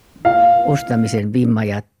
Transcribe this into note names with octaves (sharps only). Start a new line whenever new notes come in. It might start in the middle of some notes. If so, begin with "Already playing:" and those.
F5